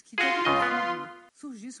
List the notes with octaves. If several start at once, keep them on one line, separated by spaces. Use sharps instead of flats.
F4 F#4 G#4 C6
C#2 C#3 D#5
B3